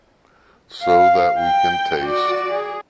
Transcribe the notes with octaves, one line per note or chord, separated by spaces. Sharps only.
F5
G5
F#4 D5
G#4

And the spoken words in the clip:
so that we can taste